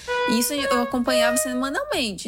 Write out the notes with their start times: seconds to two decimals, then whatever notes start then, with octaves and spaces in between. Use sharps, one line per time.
0.08 B4
0.58 C#5
1.08 D#5